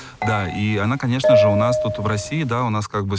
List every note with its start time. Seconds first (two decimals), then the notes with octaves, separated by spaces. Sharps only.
0.22 F#5
1.24 D#5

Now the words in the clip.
Да, и она, конечно же, у нас тут в России, да, у нас как бы